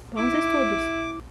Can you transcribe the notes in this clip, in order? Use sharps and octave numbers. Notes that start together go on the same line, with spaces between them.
E4 D6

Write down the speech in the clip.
Bons estudos!